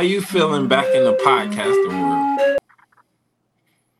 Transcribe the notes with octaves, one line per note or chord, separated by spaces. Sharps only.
G3
C5
G4
G#3
G4
C#4
C#5